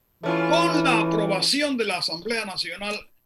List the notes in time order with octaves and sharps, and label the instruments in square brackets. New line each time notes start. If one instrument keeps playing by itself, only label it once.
[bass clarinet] E3 [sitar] A3 C#4 F4 [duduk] E4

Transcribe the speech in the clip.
con la aprobación de la Asamblea Nacional